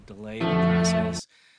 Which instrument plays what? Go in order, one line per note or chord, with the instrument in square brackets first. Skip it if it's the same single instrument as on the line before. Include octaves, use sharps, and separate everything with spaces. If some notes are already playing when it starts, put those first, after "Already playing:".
[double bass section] F2 [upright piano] D3 F3 [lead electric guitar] A3